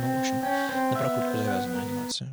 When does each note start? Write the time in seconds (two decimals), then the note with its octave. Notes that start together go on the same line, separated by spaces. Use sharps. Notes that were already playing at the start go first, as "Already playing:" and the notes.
Already playing: C4
0.16 C5
0.43 C#4 G5
0.69 C4 C5
0.95 B3 E5
1.21 C5
1.47 F#5
1.74 A#4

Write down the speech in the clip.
Ну, в общем, на прокрутку завязанная анимация.